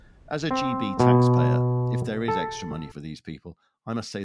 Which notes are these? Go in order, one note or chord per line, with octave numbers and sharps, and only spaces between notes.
C4
B2
A4